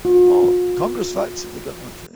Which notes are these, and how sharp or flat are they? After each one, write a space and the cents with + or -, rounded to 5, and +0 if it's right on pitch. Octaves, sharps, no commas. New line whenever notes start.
F4 +45